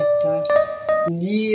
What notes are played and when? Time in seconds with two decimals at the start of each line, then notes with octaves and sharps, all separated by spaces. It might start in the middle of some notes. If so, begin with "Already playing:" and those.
Already playing: D5
0.50 D5
0.56 D#5
0.89 D#5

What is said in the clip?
habe da nie